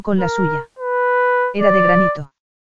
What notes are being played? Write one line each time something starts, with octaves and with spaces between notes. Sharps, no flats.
A#4
B4
D5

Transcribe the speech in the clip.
con la suya. Era de granito.